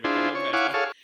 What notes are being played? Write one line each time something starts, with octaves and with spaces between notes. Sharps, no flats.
D4 E4 F4 G#4 C5
C#5
E4 C#5 F5 F#5 G#5 D6
G#4 A4 C#5 F5